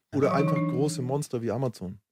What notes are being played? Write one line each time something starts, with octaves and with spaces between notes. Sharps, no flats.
F#3
E3
D#4
E3
D4